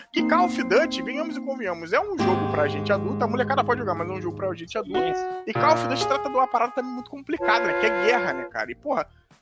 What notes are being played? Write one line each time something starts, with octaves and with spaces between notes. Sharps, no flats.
A#3 C4 D#4 C7
D#2 G#2 G#3 C4 G4
F#4
A#2
G#4
F4 B4 C#5 A5